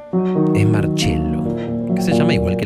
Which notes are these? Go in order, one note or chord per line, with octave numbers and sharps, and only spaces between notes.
F#3
D#3
D#3
D#3
A#3
A#3
A#2
A#2
F#3
A#2
A#2